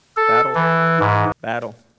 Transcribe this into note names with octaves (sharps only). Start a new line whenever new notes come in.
A4
E3
G#2